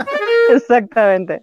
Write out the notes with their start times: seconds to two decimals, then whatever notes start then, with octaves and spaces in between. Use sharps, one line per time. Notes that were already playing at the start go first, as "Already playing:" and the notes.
0.07 C#5
0.13 D5
0.20 G#4
0.27 A#4